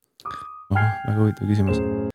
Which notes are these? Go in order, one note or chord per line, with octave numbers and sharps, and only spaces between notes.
D6 D#6
G5 G#5 F6 G6 G#6 C7
F#2 A2 G#4 C5 E7